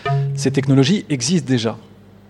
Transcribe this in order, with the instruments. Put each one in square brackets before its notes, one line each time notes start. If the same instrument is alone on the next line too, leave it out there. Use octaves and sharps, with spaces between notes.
[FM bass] C#3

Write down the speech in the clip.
ces technologies existent déjà.